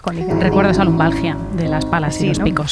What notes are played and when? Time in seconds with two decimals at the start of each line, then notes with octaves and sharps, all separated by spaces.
0.21 F#4
0.30 G#1 G#2 F#3 E4 G#4
0.47 G#4
0.52 D#4 F#4
0.69 F#4
0.75 C#4 E4
0.97 C#4 E4
1.65 C4 D#4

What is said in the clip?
condiciones Recuerdo esa dignas. lumbalgia de las palas y los ¿no? picos.